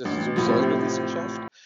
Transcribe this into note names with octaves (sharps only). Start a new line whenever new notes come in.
A1 G2
B2
A2 F3
C3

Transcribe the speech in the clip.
Es ist Pseudowissenschaft.